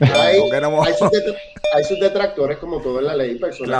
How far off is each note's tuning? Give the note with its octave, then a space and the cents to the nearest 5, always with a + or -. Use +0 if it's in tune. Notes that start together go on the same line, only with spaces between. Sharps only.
D5 +20
D5 +45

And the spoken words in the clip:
Hay, no queremos- hay sus detra- hay sus detractores, como todo en la ley personal.